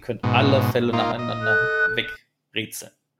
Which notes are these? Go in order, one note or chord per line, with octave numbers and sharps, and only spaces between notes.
G#2 B2
A#3 D#4 F4
D#5
A4 F#6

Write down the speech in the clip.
könnt alle Fälle nacheinander wegrätseln.